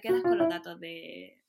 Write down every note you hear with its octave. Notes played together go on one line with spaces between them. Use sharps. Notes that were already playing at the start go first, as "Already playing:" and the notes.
F#4
F4
E4